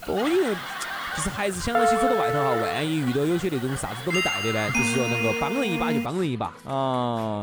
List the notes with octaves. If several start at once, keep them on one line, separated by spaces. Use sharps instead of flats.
A4 F5
E6 C7 F7
A#3 D#7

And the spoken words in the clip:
我因为就是还是想到起走到外头哈，万一遇到有些那种啥子都没带的呢，就是说能够帮人一把就帮人一把啊。